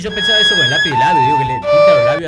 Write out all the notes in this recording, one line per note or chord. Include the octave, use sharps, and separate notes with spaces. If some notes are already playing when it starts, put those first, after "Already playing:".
G#6
A5
D5